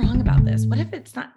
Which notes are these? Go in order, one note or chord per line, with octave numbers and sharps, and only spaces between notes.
G#2
G#2
C#3
A2